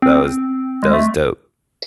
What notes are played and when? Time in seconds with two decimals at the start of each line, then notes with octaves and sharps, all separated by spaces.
0.02 C4
0.83 G#3
0.94 A3